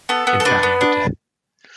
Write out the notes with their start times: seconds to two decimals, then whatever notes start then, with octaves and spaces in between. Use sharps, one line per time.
0.09 B3 A4
0.27 B3
0.40 A4
0.45 D4 B4
0.63 B3
0.81 D4